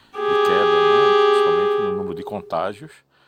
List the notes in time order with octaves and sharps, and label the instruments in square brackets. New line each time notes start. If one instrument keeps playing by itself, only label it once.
[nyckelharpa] G4 G#4